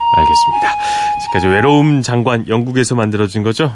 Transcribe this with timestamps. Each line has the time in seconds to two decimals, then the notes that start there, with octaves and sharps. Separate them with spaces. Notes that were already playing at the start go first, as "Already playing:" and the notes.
Already playing: A#5
0.52 G#5
1.28 A#5
1.34 G#5